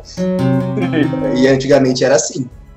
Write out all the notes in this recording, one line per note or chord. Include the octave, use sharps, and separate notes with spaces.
F#3
C3
C3
C4
D#3
C#4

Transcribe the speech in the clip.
Sim. E antigamente era assim.